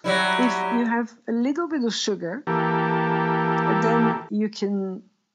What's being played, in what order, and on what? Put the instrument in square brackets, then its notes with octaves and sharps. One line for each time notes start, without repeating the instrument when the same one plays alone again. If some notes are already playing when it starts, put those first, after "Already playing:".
[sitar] F#3 G3 E4
[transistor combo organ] E3 A#3 G4 A4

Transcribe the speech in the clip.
If you have a little bit of sugar, uh, then you can